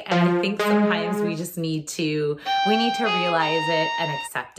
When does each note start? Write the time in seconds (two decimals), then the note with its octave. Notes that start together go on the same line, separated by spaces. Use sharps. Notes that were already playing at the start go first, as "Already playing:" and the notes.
0.11 F3
0.59 G#3
2.46 G5
3.06 G#4
3.41 A#5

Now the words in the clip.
And I think sometimes we just need to, we need to realize it and accept